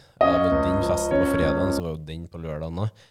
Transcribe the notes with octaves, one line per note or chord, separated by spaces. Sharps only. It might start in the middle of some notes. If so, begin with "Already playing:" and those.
C#4 D#5
C#2
F3
C#4 C#5
C#2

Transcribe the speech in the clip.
ja, den festen på fredag, så var jo den på lørdag.